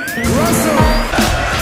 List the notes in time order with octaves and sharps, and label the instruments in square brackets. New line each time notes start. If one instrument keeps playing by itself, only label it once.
[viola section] F3 A3 A4 [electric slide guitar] A#3
[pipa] D#4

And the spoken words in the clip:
Russell.